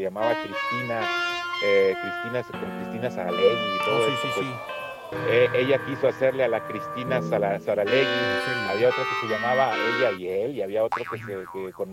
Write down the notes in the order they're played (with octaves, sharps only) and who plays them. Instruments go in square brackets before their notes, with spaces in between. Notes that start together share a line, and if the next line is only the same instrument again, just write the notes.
[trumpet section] D#4
C#5
F4
C6
F4
[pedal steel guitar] F#3 A#3 A4
[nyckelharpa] D5
[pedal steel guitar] A4 A#4
C5
[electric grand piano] G1 D#3 [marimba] A#2 [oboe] G4 [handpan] B4
[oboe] D5
[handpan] E3 A3 [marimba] A#3 G#4 C5
[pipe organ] C4 F#4 B4 C5 D5
G5 C6 F#6 G6
G4 A4 A5 C6 D#6
A3 A#6
D#4 F#4 A4 A#4 C5